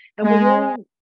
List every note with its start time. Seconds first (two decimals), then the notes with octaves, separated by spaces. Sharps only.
0.23 G#3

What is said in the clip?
And we all,